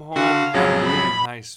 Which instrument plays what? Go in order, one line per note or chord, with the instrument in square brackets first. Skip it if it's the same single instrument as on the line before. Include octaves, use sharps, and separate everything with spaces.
[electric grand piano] D3 [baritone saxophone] F#4 [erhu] F5
[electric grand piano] G#1 F2 F#3 [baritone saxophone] C#3
[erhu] B5